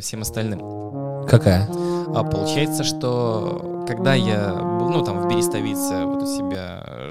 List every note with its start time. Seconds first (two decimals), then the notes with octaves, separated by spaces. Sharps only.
0.14 A#2
0.53 G#2
0.91 C#3
1.29 D#3
1.67 F3
2.05 D#3
3.21 F3
3.58 F3
3.97 F#3
4.35 F3
5.11 F3
5.50 C#4